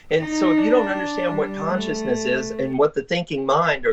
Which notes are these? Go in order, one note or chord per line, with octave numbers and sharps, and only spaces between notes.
D#4
D4
G3
A3